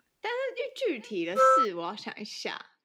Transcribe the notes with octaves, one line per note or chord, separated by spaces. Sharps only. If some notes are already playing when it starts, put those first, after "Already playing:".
C5 E6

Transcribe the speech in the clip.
但是具体的事，我要想一下。